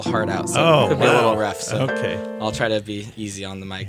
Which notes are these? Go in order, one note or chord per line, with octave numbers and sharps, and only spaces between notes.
G2 B2 E3 F3
G#3 C4 A#4 C5 G#5
D#3 C#4 A4 A#4 C5 C#5
A4 A#4 C5 E5 F#5
A3 A#4 C5 D5 G6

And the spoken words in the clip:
heart out, so oh, it could wow. be a little rough. So okay, I'll try to be easy on the mic.